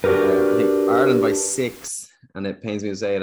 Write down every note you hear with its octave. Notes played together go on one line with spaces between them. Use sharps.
D4 F#4 G4 A#4 B4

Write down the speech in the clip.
Uh, I think Ireland by six, and it pains me to say it.